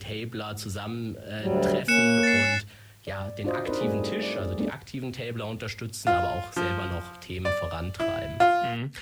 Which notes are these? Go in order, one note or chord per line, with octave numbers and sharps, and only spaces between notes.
D2 F#3 G3
A#3 C#4 F#6 C#7 E7
A6 C7
D5
D4 F4 F#4 C5 D5 D#5
C4 D#4 A#4 B4
G3 A3 C4 G#4
D5
G3 A3 B3 D4
F4
F3
D5
E4
F4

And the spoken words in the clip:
Tabler zusammentreffen äh, und ja, den aktiven Tisch, also die aktiven Tabler unterstützen, aber auch selber noch Themen vorantreiben. Mhm.